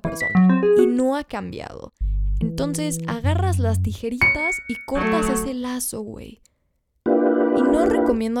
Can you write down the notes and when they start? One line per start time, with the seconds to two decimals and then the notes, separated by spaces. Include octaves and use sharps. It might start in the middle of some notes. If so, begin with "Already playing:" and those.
0.05 E3
0.21 B6
0.35 F#3
0.49 C4
0.63 G#4
0.79 F#4
2.01 G1
2.42 E3
3.24 F#2
4.21 C#7
4.95 F#3 A3
7.06 A#3 D4 E4 F4 G4 B4